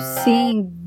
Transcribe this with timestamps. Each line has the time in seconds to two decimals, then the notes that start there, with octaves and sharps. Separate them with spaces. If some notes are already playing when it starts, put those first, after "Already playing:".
Already playing: C3
0.16 F3 D#4 G4